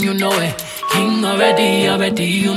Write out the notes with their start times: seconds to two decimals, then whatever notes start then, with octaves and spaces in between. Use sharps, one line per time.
0.23 D#5
0.83 C#6
1.39 A#4 C#5 D#5 F#5 A5